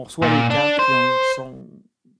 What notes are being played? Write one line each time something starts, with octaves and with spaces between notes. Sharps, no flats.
A#2
D4
C5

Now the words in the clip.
On reçoit les cartes qui, ont, qui sont